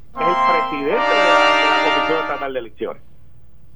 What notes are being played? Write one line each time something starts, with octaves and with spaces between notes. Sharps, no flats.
A#3 C4 E5 G5 C6
D4 D#4 G4 D5 F5 A#5